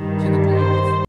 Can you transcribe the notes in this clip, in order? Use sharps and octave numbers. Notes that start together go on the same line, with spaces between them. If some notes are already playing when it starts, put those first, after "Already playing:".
Already playing: G2 D#3 G3
C5